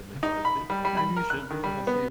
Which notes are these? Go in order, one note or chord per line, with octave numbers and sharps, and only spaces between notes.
D#4
B5
G3
G3
B5
A#4
F#6
D#3
G3
B3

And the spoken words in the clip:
and Equality. Hai visto C'è- Bruno? Sì,